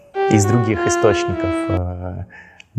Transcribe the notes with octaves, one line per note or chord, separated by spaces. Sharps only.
G4
F#4
F4
E4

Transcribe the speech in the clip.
из других источников э,